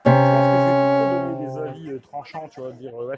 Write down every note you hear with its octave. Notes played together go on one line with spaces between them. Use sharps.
C3 C#4